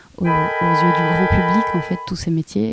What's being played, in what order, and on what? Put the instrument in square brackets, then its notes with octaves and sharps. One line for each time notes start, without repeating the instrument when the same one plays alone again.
[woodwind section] A4 A#4 D#5 G5 G#5 B5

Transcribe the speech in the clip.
aux, yeux du grand public en fait tous ces métiers.